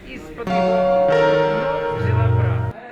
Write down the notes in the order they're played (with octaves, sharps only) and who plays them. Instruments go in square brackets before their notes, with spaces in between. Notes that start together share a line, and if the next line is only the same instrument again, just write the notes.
[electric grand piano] F#3 F5 [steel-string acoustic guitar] C#5
[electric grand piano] D#3 A4 A#4
[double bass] F#2 A#2